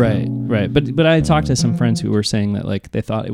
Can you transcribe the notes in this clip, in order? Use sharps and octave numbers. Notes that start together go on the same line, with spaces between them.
B2 A3 C#4
D2
E3 F3